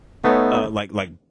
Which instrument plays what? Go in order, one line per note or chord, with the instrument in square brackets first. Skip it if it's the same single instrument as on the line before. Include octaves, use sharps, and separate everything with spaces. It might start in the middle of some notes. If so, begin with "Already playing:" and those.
[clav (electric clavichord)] A3 D#4 A4 C#5 [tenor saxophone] B3